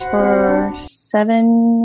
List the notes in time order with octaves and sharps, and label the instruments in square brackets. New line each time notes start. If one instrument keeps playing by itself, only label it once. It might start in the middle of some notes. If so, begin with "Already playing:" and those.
Already playing: [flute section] F#4 C5 F#5 B5
[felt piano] C4
D4